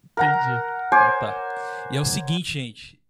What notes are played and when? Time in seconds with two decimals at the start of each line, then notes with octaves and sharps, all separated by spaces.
0.17 A#4 F#5 A#5
0.92 C5 C#5 G#5 D6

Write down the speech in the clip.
Entendi. Então tá. E é o seguinte, gente.